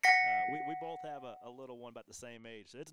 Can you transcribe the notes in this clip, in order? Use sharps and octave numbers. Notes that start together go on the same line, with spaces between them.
F#5 A#6 B6 C#7